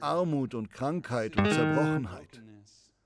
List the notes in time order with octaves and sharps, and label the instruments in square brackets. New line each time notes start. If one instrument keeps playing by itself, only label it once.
[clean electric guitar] G2
G#3
D#3